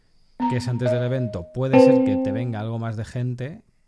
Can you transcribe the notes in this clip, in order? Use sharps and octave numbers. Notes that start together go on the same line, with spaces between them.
B3 A#5
D#5
C4 B4 A5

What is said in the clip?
que es antes del evento, puede ser que te venga algo más de gente,